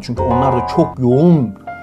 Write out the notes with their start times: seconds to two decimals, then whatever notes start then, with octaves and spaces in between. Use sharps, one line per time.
0.17 F#4 C5 A#5
0.30 C#5 D#5 F#5 G#5 B5 C6